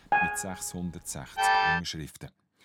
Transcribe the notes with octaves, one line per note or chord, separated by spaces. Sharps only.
G#5
G3 A4 G5